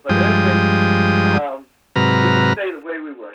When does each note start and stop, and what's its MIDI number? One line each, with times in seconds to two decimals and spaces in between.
0.09 1.38 43
0.09 1.38 53
0.09 1.38 56
0.09 1.38 79
0.09 1.38 87
1.96 2.53 44
1.96 2.53 48
1.96 2.53 54
1.96 2.53 71
1.96 2.53 82
1.96 2.53 89